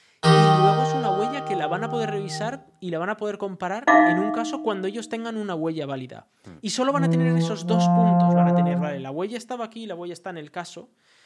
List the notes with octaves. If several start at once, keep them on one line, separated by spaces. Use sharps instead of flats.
D#3 D#4 G4
D#4 E5 F5 D6
E3
F3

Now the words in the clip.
Y luego es una huella que la van a poder revisar y la van a poder comparar en un caso cuando ellos tengan una huella válida. Hmm. Y solo van a tener esos dos puntos. Van a tener, vale, la huella estaba aquí, la huella está en el caso.